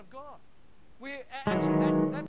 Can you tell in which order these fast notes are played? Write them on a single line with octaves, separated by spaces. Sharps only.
G#3 F#3 E3 D#3